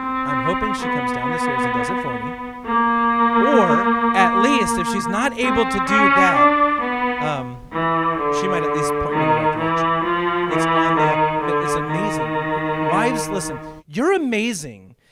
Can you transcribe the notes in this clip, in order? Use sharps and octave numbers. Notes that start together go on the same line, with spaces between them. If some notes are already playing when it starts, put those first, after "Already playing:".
Already playing: C4
B3
A#3
C4
C#4
D4
B3
E3
D3
D#3
E3
F3
E3
D#3
D3
D#3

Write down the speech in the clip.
I'm hoping she comes down the stairs and does it for me or at least, if she's not able to do that, um, she might at least point me in the right direction. It's on the, it's amazing. W- wives, listen, you're amazing